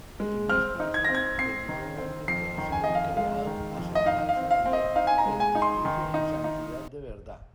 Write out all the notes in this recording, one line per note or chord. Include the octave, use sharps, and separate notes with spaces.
G#3
C4 F6
D#4
G#6
C4 A#6
G#6
C4 C7
D#3
C4
F2 C7
D#3
G#5
F2 D#5
F5
G#3 F5
D#3
F2
D#5
D#4 F5
F5
C4
F5
C4
D#5
D#4 F5
G#5
A#5
G#3
G#5
D#4
C6
D#3
D#4
D#4